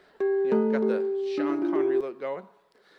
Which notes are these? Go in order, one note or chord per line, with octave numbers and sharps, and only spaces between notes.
G4
A3 A4
G4
D4
E4
F4
G4